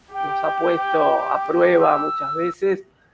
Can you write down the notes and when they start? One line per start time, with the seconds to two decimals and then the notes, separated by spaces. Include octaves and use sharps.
0.14 G4 G5
1.81 E6